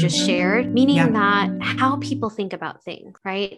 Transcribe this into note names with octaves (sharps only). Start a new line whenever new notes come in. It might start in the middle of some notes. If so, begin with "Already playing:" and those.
Already playing: B3
D4
F#3
A2
B3
D4
F#3
A2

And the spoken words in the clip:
just shared, meaning yeah. that how people think about things, right?